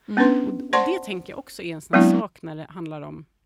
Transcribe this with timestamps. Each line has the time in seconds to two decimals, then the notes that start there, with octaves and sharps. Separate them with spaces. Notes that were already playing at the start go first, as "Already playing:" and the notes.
0.17 B3 C#4 D4 B4 C6
0.73 C5 D5 F#5 A5 C6 C#6
1.93 F#3 G#3 B3 C4 D4 E4